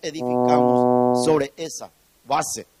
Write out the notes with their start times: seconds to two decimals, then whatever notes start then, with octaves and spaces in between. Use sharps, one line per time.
0.21 B2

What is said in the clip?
edificamos sobre esa base